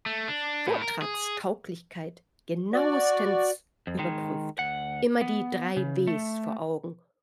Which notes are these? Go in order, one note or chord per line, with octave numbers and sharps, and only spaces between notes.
A3
D4
A2
A#4
G#4
F#4 D5
F2
D#3 G#3
D2 F#5
B3
C#3
A3